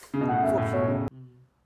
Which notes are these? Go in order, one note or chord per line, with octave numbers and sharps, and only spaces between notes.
C#3
B2
A2 F#5
F#2 E5
A2
B2 C#5
C#3